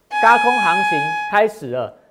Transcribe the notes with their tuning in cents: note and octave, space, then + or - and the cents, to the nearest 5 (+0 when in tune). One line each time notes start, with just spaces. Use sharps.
G#5 +15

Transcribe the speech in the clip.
高空行情开始了。